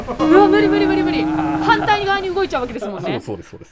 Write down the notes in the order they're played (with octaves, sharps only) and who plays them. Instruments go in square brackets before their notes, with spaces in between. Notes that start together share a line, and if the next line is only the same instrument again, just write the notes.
[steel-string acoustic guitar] F#2 E3 D#4 C#5